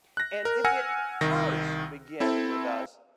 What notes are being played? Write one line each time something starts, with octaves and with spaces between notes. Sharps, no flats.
F#6 A#6
A#4
F#5 G#5 E6 F6 A#6 C#7
C2 D#3 A#6
C4 E4 A4